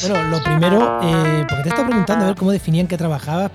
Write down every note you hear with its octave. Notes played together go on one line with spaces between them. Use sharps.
A4
F4
F3
A#2
F#3
E4
F5
A#3
A#3
E3